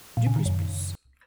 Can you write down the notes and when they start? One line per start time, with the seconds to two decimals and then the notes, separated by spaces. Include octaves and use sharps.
0.17 A#2
0.27 C#3
0.36 D#3
0.46 F#2